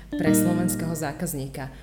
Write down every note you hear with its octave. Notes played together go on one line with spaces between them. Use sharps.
D4
A#2 G3 A#3 D#4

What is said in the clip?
pre slovenského zákazníka.